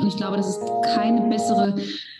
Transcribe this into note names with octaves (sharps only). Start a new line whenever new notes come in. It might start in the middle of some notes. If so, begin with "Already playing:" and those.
Already playing: D#4 A#4
G#3
A#2
G#3
A#2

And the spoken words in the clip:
Und ich glaube, das ist keine bessere